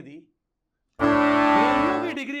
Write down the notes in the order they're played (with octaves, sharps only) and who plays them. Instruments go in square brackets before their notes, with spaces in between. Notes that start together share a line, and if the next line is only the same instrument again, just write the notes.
[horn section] A2 [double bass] D4